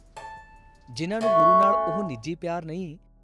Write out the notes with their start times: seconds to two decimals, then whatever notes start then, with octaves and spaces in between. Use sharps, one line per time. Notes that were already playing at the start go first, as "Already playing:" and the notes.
0.17 A5
1.21 A3 C#4 F#4